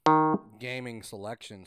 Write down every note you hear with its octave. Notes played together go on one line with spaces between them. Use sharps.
D#3